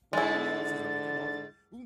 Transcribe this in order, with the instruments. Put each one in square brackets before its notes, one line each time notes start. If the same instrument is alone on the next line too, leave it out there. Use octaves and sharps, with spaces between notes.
[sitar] E2 G#2 [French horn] D3 [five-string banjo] G#3 E4 [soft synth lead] A6